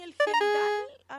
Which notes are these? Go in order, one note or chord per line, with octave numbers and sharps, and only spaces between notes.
D5
G#4
A#5
G#4